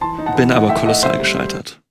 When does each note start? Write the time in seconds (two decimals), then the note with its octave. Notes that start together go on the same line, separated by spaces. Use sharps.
0.01 E3 A5 C6
0.18 D#4
0.26 F#5 A5
0.35 E3
0.52 E3 D#5 F#5
0.69 A3 E5 G5
0.86 A3 D#5 F#5
1.03 C4 C5 E5
1.20 G3
1.37 G3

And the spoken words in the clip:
bin aber kolossal gescheitert.